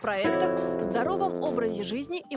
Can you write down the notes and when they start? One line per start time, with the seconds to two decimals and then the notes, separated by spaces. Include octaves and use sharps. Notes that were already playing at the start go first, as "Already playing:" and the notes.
0.24 F2 E4 F#4 C#5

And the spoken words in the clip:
проектах, здоровом образе жизни и